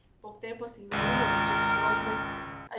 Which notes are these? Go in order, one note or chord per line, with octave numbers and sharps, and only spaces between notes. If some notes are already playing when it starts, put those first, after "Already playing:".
G#1 C#2 A#4